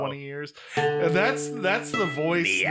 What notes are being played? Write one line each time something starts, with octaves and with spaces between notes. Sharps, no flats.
D3
E5